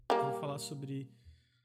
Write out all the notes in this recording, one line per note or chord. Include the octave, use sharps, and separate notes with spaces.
G3 A#3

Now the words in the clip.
vou falar sobre